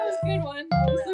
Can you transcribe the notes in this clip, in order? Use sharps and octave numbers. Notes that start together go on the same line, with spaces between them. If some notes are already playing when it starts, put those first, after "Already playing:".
Already playing: E5
G#1 G#2 D#3
D#2 D3 F3 F5
C5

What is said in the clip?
that was a good one. That was No.